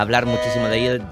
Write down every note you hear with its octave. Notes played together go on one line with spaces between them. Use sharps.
B3 D#5